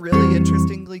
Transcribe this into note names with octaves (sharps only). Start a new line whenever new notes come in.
F2 E3 G3 C4 C#6